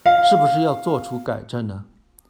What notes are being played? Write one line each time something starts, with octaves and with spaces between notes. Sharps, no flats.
F5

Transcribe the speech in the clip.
是不是要做出改正呢？